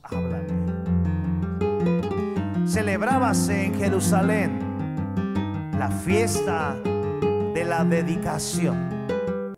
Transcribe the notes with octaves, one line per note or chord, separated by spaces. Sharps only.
F2 B4
D#3
F2
G3
F2
D#3
F2
G3
G2 G#4
F3
B4
G2 G#4
G4
G#3
G2 D#4
F3
G2
G#3
G2 C4
F3
G2
G#3
G2 B3
F3
G2 C4
G#3
G2
D#3
G2
G3
G2 D#4
D#3
G2
G3
G2 F4
D3
G#4
G2
B4
G#3
G2 G#4
D3
G2 G#4
G#3
C3
F3
C3
G#3
C3
F3
C3
G#3
G3 B4
G3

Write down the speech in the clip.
háblame. Celebrábase en Jerusalén la fiesta de la dedicación.